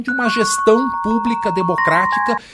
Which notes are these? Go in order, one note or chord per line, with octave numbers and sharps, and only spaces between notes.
F#6
C#6
C#6
C#6
A#5
A#5
A#5
A#5
A#5
C#6
C6 A#6
C6
G#5 G#6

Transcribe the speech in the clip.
de uma gestão pública democrática